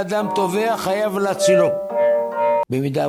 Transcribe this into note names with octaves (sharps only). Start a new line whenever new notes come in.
G#2 F#3 D6
G3 E5
G3 A#3 G#4
A#4 C5 D5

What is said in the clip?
אדם טובע חייב להצילו, במידה